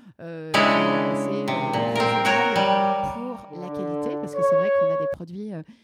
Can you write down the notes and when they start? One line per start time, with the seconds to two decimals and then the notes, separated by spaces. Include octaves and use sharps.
0.54 C#3 G#3 D4 E4 C#5
1.48 C3
1.73 A#2
1.95 C4 A#4
2.25 F#4 A#4 C#5
2.56 G3
3.50 D3
4.34 C#5